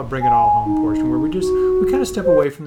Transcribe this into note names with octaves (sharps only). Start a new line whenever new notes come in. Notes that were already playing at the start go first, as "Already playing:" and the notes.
G#5
D#4
F#4
C5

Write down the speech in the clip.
it bring it all home portion, where we just we kind of step away from